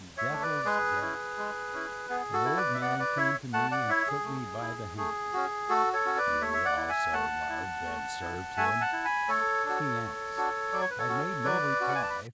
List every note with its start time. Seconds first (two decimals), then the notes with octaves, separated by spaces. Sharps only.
0.17 C#5 E5
0.29 A3 D4
0.42 B4 D5
0.65 G#3 G#4 B4
1.01 C#4 E4
1.38 G#3
1.73 C#4 E4
2.09 B3 G#4
2.33 F#4 A4
2.45 E4
2.57 B4 D5
2.74 E5
2.81 B3 D5 F#5
2.99 B4 D5
3.17 E4 C#5 E5
3.53 A3 F#5 A5
3.71 D5 F#5
3.89 E4 C#5 E5
4.08 G#4
4.25 A3
4.61 E4
4.97 A3 G#4
5.33 C#4 F#4
5.69 A3 F#4 A4
5.93 A4 C#5
6.05 C#4 F#4
6.17 B4 D5
6.41 A3 C#5 E5
6.54 E5
6.65 D5 F#5
6.77 E4
6.89 E5 G#5
7.13 A3 F#5 A5
7.50 E4
7.86 A3
8.21 E4
8.57 A3 E5 G#5
8.81 F#5 A5
8.93 E4
9.05 G#5 B5
9.28 A3 A4 C#5
9.65 D4 F#4
10.01 A3
10.37 D4 F#4
10.73 F#3 D5
10.81 C#5
10.90 B4
10.99 A4 C#5
11.08 C#4 F#4
11.45 F#3 B4 D5
11.81 C#4 F#4
11.88 F#5
11.95 G#5
12.03 A5
12.10 B5